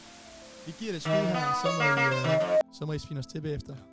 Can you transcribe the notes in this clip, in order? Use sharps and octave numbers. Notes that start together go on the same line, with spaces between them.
D#3
B3
C#5
A#3
A#3
C5
D#3
F2